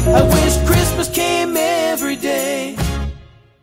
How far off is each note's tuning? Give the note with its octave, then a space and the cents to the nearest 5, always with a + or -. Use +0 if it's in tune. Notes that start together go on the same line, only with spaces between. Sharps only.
F4 +35 D#5 +45